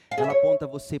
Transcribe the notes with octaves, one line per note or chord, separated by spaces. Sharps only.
F5
G#4
E5
C#5